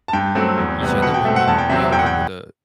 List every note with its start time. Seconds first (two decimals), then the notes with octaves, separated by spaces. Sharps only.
0.08 A5
0.13 G2 G5
0.35 F#3 A3 C4
0.58 E2
0.80 C3 G3 B3
1.02 B2 F#5
1.14 G5
1.25 A3 C4 E5
1.36 F#5
1.47 E2 A5
1.58 G5
1.69 C3 F#3 C4 E5
1.81 E5
1.92 E2 G5
1.99 F#5
2.06 G5